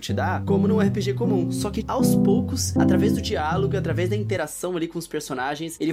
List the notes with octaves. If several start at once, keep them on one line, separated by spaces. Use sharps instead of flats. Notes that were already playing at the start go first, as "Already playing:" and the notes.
G2
E3 G3
B2
F#3 C4
D2
C3 E3 G3 B3
F#2
D3 G3 C4 E4
E2
C3 E3
A2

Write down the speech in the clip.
te dá, como num RPG comum. Só que aos poucos, através do diálogo, através da interação ali com os personagens, ele